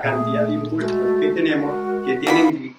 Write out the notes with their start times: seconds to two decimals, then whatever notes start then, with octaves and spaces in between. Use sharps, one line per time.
0.03 A#2 A3 G#4 E5
0.80 G#3 A3 F#4
1.47 F#4 A#4
2.27 A#3 B3 F4 B5